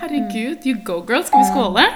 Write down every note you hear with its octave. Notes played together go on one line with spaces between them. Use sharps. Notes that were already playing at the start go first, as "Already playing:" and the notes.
Already playing: F5
F#5 G#5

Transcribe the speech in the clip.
Herregud, you go, girl. Skal vi skåle?